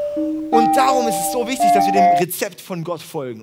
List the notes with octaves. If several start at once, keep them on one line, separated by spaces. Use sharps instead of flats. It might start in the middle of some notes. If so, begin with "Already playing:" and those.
Already playing: D5
D#4
D#4 G5
D5
D5
D4 F5
G5
C5 F5